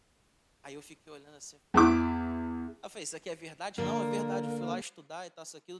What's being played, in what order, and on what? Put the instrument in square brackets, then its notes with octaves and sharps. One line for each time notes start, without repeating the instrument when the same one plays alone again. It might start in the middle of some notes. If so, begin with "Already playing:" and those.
[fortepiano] E2 E4 D6
[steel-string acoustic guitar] D3 A#4 [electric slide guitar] A#3